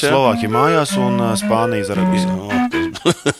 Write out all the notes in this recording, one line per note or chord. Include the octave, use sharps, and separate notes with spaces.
A#3
A4
G3
G#3
B4
F#3
B3
E4